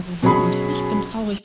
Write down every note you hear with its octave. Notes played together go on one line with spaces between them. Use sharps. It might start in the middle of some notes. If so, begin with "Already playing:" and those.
B2 F#3 C#4 G#4 B5